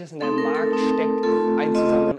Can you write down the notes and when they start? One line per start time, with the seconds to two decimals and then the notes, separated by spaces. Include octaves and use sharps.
0.21 A3 C4 D#4 A4
0.38 A#4
0.55 A4
0.72 A3 C4 D#4
1.23 A3 C4 F4 A4
1.74 A3 C4 F4 D#5